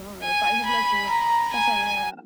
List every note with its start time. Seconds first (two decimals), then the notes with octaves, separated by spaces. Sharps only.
0.23 G#5
0.66 B5
1.09 A#5
1.53 G#5